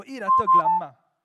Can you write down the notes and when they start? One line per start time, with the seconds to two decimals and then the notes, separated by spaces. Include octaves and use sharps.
0.28 C6
0.47 C6
0.65 A5